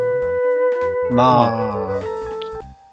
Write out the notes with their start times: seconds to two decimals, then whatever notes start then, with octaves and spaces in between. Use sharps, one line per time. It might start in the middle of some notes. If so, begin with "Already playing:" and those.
Already playing: B4
1.24 A4
1.40 C#5
1.56 B4
1.73 A4
1.86 B4
2.00 A4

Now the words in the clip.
う。まあ、